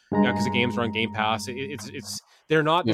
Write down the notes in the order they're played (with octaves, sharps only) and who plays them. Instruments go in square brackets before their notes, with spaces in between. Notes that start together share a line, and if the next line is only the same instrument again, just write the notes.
[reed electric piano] G2 G#3 A#5